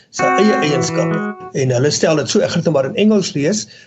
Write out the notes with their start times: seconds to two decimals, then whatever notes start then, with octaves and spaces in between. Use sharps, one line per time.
0.19 C4 F#4
0.42 C4
0.65 E3
0.88 E3
1.11 G#3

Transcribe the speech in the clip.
sy eie eienskappe. En hulle stel dit so ek gaan dit maar in Engels lees,